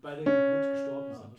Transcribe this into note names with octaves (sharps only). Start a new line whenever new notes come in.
C#4